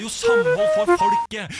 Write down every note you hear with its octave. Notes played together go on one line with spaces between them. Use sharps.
A#4
B4
D#5
F4
A#5